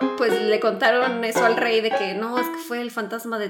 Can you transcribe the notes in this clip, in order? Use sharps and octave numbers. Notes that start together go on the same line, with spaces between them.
C4 G#4
F#4 A#4
F#3 A#4 F5
F3 F#4 C5 F5 B5
G4 C#5 G#5
E4